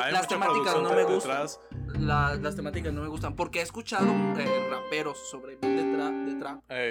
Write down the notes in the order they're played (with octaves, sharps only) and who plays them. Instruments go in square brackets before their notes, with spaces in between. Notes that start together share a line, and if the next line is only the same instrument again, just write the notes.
[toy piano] F5 B5
E5 F5 B5 D#6
G#4 A#4 C#5 E5 F5 G#5
A#4 C5 C#5 D#5 G5
G4 F5 G5 A5
[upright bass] G1 C2
E1 C#2
D#3 G3
E2 A2
D3
G1 D#2
[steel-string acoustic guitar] C#3 G3 A#3 D4
C5
C#4 D4 G4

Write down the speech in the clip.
Hay las temáticas no me gustan. detrás. La- las temáticas no me gustan porque he escuchado eh, raperos sobre beat de trap, de trap